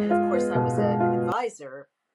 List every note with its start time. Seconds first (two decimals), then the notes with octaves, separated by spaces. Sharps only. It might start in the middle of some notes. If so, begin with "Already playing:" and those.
Already playing: G#3
0.11 F4
0.33 B3
0.55 B2
0.78 G#3
1.00 F4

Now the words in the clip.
And of course, I was an advisor.